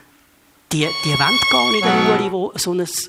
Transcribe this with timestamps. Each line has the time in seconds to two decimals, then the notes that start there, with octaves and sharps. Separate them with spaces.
0.84 C#6
1.80 G#2 B2 F#3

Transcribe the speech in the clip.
die, die wollen gar nicht eine Uri, die so ein,